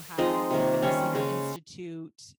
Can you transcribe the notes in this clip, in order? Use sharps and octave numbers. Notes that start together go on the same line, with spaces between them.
F3 G#3 C4 D#4 D#5
C3 D#3 A#3
D#3 G3 C4 C#4 C#5
C#3 G#3 C#4